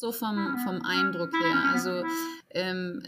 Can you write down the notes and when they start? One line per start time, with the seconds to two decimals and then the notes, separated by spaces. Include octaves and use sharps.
0.37 E4
0.46 C#4
0.54 B3
0.93 C#4
1.33 E4
1.43 E4
1.53 C#4
1.63 C#4
1.73 B3
1.99 E4